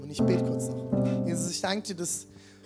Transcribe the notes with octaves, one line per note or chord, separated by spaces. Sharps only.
B2 A3 C4
B2 G3 C4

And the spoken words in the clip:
Und ich bete kurz noch. Jesus, ich danke dir, dass,